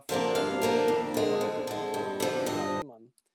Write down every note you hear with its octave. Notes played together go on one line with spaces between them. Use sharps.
D3 F3 A#3 D4 F5
G2 F5
D3 F3 A#3 D4
F2
D3 G#3
F2
D3 G#3
G2
D3 F3
G2 D#5